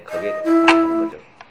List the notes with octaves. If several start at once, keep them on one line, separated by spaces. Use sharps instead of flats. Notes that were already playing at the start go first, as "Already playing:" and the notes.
D#5
E4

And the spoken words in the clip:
거기에 대해서 궁금한 거죠.